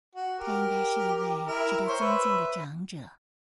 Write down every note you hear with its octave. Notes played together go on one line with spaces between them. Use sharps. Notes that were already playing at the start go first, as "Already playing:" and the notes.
F#4
G4 A#4
E4 A#4
C5 C#5 C6
B4 E5